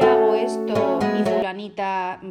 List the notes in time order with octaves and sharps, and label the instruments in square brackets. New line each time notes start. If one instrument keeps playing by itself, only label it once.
[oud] A3 C#4 [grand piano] F#4 A4
[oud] A3 C#4
G#3 B3
F#3 A3